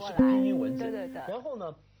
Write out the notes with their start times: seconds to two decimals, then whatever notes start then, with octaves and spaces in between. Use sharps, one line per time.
0.19 C4